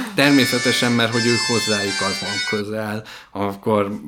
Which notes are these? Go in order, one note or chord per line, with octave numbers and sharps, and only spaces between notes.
D4 F4 G4 A4 D5 F#5
C5 A5
F#4 G4 F5 G5
B4 F#5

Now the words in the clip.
Természetesen, mert hogy ők hozzájuk az van közel, akkor